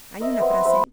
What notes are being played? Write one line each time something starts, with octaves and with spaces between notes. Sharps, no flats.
A#4 D#5 E5
B3 C4 B4
F3 C5 E5 B5